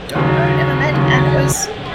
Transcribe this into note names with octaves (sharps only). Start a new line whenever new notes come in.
D#2 C#3 F#3
D#2 C#3 F#3